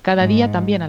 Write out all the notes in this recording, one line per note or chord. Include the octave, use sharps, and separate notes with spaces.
G#2